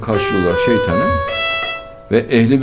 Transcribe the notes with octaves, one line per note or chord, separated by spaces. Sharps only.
G4
B4
C#5
E5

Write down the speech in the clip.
karşılığı olarak şeytanın ve ehli